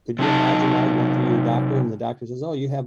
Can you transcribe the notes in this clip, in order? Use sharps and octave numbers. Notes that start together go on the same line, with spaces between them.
C3 F#3 D#4 A5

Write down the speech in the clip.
Could you imagine now going to your doctor and the doctor says, Oh, you have